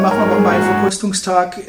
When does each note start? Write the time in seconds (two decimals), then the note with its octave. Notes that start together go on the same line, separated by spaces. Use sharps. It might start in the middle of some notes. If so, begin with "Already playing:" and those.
Already playing: G#2 G#3 D#4 C#5
0.11 A#4
0.21 G#3 D#4
0.31 G#4
0.51 G#2 F#4